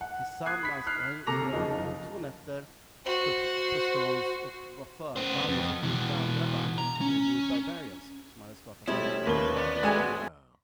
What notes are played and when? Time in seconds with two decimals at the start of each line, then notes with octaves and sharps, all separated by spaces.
0.01 F#5
0.46 D#6 F#6 G#6 C7
0.63 B5 B6
0.86 F6 F#6 C7
1.27 C3 A4 A#5 D6 A#6 F7
1.51 F#1 F3 D#4 G#4
3.05 F#4 C5
5.16 B3 C5
5.49 F2
5.83 B2 E3
6.78 A#5
7.01 C#4
8.88 B2 F3 G3 A3 C#4 E4 E5
9.27 D#2 A#3 B4 G7
9.56 B3 D5
9.83 G#3 D#4 F#4 A4 E5 G#5